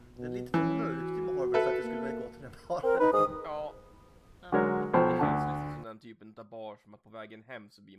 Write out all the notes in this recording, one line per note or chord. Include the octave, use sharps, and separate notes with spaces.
B2
E3 C#4
F#4
A4 B4 E5
A#3
C4 A#4
D#4 B4
G#2 D#6
D3 F#3 G#3 A#4 C#5
B1 F3 C5 G5 A5
D2 D3 A5